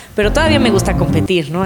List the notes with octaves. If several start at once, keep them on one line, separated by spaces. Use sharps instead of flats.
F1
A2
A#2
A#1
C#3
G2